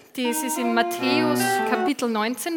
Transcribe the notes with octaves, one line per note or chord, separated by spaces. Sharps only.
D#4
F4
B2
G4
A3
F#4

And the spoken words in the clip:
Das ist in Matthäus Kapitel 19.